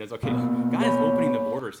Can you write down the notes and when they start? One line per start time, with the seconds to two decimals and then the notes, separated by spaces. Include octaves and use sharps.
0.23 B2 A#3 B3
0.81 G#4 C#5 B5